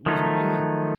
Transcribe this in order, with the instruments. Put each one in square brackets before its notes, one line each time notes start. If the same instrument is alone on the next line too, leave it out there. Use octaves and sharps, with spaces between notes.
[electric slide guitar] D#3 F3 F#3 A3 D#4